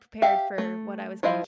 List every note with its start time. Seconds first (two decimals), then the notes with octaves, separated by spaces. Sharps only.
0.22 G4 E5 F5
0.58 A3
1.23 F3 E4 C5 D#5 F5